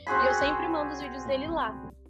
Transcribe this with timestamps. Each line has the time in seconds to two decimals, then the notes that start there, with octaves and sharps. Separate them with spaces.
0.07 C4 F#4 G#4 B5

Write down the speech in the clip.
e eu sempre mando os vídeos dele lá.